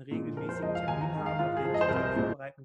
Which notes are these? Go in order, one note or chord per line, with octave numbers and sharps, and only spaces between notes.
A#2 G#3
F2 A#4
C5
F3 G#3 D#5
F5
D#2 G#5
A#5
D#3 G#3
F5
G#2 F4
G#4
F3
G#3 D#5
C5
C2 A#4
C5
A#2 G#3